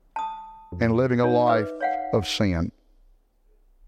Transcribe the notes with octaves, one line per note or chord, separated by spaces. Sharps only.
A5 D#6
F2
D#4 C#5
B4 E5 D6
C#5 F5 F#5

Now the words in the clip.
and living a life of sin.